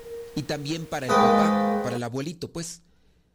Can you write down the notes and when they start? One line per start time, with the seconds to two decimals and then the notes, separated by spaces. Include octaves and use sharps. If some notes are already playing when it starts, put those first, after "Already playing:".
Already playing: A#4
1.09 G#2 D#3 A#3 B4 D#5